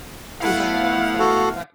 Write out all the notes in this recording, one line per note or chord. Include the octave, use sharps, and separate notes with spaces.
A3 B3 E4 F5 F#5
F#4 A4